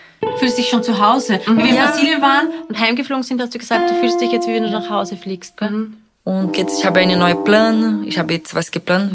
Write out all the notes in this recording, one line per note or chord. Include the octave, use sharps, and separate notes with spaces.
A4 B4
D#4 E4
F4
G2 D#4